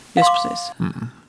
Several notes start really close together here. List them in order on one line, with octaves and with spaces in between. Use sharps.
F5 C6 D6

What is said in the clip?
Just precis.